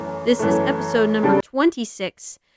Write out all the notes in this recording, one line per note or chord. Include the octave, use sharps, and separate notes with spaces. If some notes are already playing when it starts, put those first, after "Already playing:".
Already playing: F#2 E3 A3
F#2 E3 A3
C#3 G3 D4 A4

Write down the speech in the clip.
This is episode number 26,